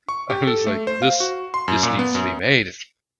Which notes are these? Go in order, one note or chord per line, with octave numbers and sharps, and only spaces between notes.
C#6
G4
A4
A3
C5
F5
F#4
C6
F#2
A#2
B3
F#2